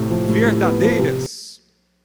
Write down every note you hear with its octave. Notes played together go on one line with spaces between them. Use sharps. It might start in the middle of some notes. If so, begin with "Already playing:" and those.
Already playing: A2 C3
F3
A2
A2
B3
F3
C3